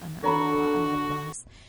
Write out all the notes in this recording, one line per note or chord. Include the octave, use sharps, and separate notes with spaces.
D3 F#4 A4 C#5 A#5 B5